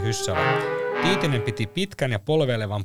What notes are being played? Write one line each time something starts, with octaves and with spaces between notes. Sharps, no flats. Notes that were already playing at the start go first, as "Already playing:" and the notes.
Already playing: G4
C3 D#3 G#4
B4
B2 D3 G#4